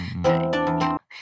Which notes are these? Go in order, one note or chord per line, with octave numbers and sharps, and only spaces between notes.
E2 C4 C5
D4 D5
E2
C4 C5